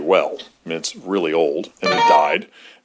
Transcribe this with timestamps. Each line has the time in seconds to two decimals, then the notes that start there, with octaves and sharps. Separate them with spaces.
1.86 D5
1.92 F#5
1.98 A#4